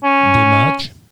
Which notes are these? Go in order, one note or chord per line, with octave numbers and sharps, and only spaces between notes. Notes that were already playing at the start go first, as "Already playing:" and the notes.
C#4